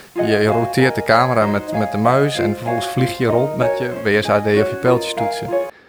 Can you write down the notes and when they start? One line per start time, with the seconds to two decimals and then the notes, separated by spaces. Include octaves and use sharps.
0.15 F4 G#4 D#5 F#5
0.47 F#4 C5 F5 G#5
0.78 A#4 D#5 G#5
1.10 G#4 C#5 G#5
1.41 D#4 F#4 C5 D#5
1.72 G#4 C#5 F5 G#5
2.04 G#4 C5 D#5 F#5
2.35 F4 C5 F5
2.66 F#4 C#5 F5 G#5
2.98 F4 C5 F5
3.29 D#4 A#4 D#5
3.60 F#4 A#4 C#5 G#5
3.91 C#4 F#4 C5
4.23 G#4 D#5 G#5
4.54 C#4 F#4 C#5
4.86 F4 A#4 D#5
5.17 A#4 F5 G#5
5.48 F4 G#4 C#5